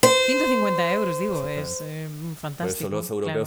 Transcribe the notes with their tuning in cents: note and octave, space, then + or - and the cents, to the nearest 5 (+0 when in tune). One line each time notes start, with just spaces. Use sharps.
C5 -25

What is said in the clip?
150 euros, digo, es eh, Por fantástico. eso los europeos claro.